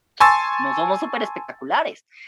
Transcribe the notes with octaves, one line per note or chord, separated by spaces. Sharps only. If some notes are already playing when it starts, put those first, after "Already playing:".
G#5 A5 C6 C#6 E6 A6